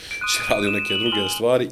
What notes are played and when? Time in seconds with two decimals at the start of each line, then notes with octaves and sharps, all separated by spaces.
0.11 D7
0.21 C6 D#6 F#6 D#7
0.44 D#7
0.67 E7
0.90 F#7
1.06 G7
1.12 G#5 C6 F6 F#7